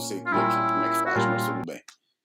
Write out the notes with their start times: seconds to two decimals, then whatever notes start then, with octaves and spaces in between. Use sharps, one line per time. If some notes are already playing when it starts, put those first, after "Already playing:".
Already playing: A#2 A#3 C#4
0.26 F4
0.33 A#2 G3 A#3 C#4 E4
1.06 F#4
1.15 A#2 G3 A#3 C#4 F4